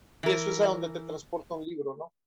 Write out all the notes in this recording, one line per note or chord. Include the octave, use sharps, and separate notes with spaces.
E3 A#4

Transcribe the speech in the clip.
Y eso es a donde te transporta un libro, ¿no?